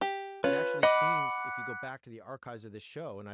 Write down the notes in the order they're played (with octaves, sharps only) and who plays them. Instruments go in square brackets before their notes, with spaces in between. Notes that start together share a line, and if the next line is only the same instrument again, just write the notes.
[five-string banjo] G4
[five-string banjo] C#4 F4 [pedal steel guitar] B4
[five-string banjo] D#5 [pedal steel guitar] F#5 B5 D6